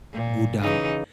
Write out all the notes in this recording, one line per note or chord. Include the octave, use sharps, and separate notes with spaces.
A#2
C#3 E3 D#4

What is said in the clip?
gudang